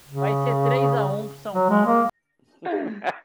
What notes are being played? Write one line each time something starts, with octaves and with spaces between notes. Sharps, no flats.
C#3
F#3
G#3
A#3